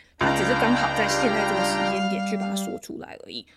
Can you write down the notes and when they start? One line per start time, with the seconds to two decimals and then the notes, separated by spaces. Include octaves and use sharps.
0.21 C#2 D4 F5 G5 A#5
1.10 G3